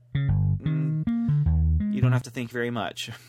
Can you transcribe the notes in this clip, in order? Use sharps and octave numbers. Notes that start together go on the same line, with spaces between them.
C#3
G1
D#3
A#3
D3
D#2
G#3
B2